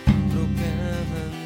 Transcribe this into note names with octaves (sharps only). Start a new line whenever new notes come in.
C#2 G2 F#3